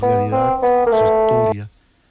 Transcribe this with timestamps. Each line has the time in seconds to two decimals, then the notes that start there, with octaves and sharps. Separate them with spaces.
0.03 B3
0.32 C4
0.62 B3
0.87 A#3
0.92 A3